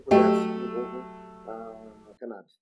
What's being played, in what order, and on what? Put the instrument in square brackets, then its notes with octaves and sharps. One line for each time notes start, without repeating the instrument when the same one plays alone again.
[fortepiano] F#3 A3 [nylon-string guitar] G4